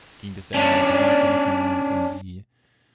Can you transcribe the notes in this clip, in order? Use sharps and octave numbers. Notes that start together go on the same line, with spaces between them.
C#4 D4